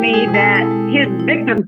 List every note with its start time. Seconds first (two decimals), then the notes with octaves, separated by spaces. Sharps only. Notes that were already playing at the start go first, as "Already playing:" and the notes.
Already playing: E4 G4
0.08 G#3
0.13 G#4
0.23 B2
0.28 G#4
0.34 A4
0.40 C4
0.55 E4
0.71 G#3
0.87 B2
1.03 C4
1.20 E4
1.35 A3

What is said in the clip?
me that his victim,